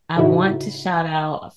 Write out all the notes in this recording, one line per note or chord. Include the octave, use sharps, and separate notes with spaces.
A2 C#3 D#4 E4 F#4